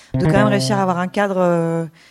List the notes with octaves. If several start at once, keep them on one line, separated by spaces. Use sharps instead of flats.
C3
D#3
C3